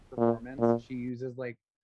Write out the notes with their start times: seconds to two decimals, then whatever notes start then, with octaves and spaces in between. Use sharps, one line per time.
0.17 A#2
0.59 A#2